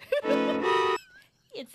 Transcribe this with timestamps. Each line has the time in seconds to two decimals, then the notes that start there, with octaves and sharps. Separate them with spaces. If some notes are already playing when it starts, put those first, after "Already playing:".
0.23 F3 A3 C#4 D#4 A4 B4
0.62 F#4 G4 A4 A#4 B5 D#6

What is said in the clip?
It's